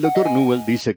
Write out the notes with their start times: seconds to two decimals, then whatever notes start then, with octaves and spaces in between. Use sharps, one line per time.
0.04 F#5
0.15 D#5
0.25 G#5